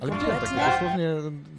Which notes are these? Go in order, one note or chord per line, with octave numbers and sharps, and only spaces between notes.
A1 G2 A3 D4 F4
C5 E5 F#5 G5